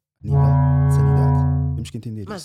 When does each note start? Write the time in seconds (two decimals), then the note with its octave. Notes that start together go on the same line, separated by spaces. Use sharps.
0.23 E2 C#3